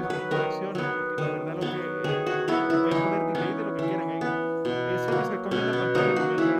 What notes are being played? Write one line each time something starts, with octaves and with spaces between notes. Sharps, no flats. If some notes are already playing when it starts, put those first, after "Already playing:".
Already playing: D#3 F#3 B3 C#5
B4
D#3 A#4
F#3 B3
D#3
F#3 B3
D#3 G#4
F#4
F#3 B3 E4
E4
E3 D#4
B3 C#4
E3
B3
B2
F#3 A#3
B2 C#4
B3
F#3 A#3 D#4
F#4
E3 E4